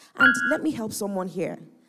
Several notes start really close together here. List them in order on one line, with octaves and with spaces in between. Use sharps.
F6 F#6 G#6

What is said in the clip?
And let me help someone here.